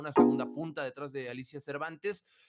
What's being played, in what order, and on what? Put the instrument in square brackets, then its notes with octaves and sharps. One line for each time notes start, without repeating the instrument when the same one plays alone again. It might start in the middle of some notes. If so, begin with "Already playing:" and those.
[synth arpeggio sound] B3 D4 F4 G#4 G#5 A#5